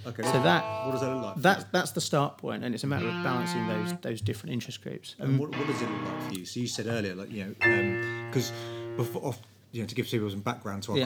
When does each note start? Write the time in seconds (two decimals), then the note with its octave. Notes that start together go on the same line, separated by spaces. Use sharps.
0.23 E3 A3
2.97 F3
5.54 B2 D#3
7.61 A#2 A6 C7 E7